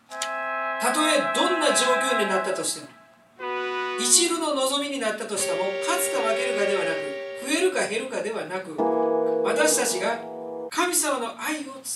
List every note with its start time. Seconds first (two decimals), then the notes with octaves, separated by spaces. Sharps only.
0.12 C4 E5 G#5
3.42 B3 F#4 B4
5.37 G4 A#4 C#5
8.78 E3 A#3 F#4 G#4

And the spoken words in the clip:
たとえどんな状況になったとしても一縷の望みになったとしても勝つか負けるかではなく増えるか減るかではなく私たちが神様の愛を伝